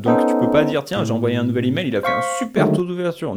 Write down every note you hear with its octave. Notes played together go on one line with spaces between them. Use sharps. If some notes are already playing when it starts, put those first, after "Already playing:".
B3 C#4 D#4 A4 C5
A2
C5 F5 C#6 B6
D3 D#3 F#3 G#3 A3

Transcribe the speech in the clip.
Donc tu peux pas dire tiens j'ai envoyé un nouvel email, il a fait un super taux d'ouverture.